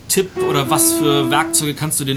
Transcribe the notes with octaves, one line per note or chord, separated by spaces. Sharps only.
F#4
E4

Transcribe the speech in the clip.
Tipp oder was für Werkzeuge kannst du den